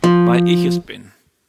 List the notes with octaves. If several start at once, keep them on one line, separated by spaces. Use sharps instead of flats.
F3